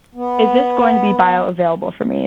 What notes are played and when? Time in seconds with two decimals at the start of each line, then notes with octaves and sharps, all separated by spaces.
0.15 B3